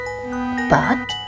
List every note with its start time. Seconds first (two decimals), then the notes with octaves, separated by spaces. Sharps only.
0.25 B3 G5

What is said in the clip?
But